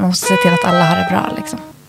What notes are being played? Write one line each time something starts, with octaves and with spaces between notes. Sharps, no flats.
B4
E5 G5
D#4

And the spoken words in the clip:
Man måste se till att alla har det bra. Liksom.